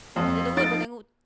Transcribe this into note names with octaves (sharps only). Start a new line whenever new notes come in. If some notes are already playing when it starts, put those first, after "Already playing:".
F2
F3 D#4 A6 D7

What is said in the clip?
Sí, no, yo, tuve- yo tengo,